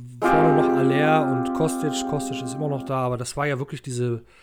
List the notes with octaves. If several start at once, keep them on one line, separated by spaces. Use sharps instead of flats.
G#3 C4 F4 G4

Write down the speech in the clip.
vorne noch Aller und Kostic. Kostic ist immer noch da, aber das war ja wirklich diese